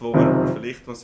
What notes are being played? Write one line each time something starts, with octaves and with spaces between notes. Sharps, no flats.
F#1 F2 C3 D#3